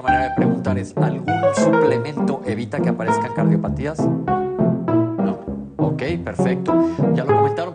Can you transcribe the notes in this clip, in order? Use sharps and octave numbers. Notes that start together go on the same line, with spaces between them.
D2 G5
C3 D#3 F#3 A#3
G2
D#3 F#3 A3
G#2 F#5
C#5
E3 A3 C5
A#4
A#2
G3 A#3
G#2
F3 A#3
A2 A#4
E3 G#3
D2
C3 E3 A3
C#2 F#4
C3 F3 A3
A#2 E4
G3 A#3
C#2
C3 D#3
F2
C#3 F#3
F2 E4
C#3 E3 G3 A#3
A2 G#4